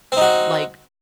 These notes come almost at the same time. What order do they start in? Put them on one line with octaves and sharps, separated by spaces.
C4 D#4 F#4